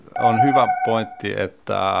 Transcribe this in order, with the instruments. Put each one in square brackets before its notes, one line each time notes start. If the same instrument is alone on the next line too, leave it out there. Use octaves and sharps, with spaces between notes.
[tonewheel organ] F#5